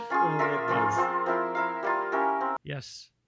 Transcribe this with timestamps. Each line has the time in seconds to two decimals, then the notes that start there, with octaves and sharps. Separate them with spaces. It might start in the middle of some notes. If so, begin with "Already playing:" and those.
Already playing: A#3
0.10 C#4 F4 G#4
0.39 A#3 F4 A#4 E5
0.68 F3 A#3 C#4 F4
0.96 F3 C4 F4 C5
1.26 F3 C4 E4 A#4
1.55 E4 A#4 F5
1.83 G3 A#3 F4
2.12 C#4 E4 G4 A#4
2.41 C4